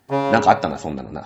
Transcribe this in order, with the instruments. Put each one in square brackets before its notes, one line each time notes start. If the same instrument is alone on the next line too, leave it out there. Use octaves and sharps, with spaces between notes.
[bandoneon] C#3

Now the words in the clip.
なんかあったな、そんなのな。